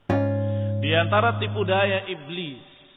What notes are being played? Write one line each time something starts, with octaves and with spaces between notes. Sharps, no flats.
G#2 C#4 F4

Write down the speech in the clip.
di antara tipu daya iblis